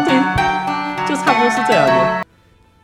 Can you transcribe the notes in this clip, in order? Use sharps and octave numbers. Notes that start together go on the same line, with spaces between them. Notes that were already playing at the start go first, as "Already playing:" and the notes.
Already playing: D4 F#5
F#3
F#3 G5
D4
F#3
A3 F#5
A3
E5
F#3